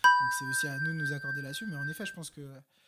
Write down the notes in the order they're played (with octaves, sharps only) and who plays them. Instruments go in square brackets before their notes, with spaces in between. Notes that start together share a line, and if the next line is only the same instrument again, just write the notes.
[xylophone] B5 [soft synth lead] G6